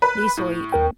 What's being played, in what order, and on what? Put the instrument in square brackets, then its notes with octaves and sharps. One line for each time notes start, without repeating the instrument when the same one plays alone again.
[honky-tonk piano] B4
A2
[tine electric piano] D#2 A#4 G5